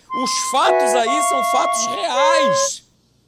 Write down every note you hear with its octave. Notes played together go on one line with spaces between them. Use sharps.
C6
F#4 B4 E5 G#5
E5 F5 C#6
C#5 C6